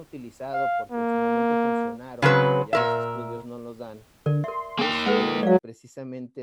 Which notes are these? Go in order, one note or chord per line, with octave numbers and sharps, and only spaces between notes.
F5
A#3
C#3 F#3 C4 B4
A#2 A#4 E5
D3 A#4 D5
A#4 E5 C6
A#3 A#4 G5 G#5
G#3 A4 B4 F#5
F#3 D5 F5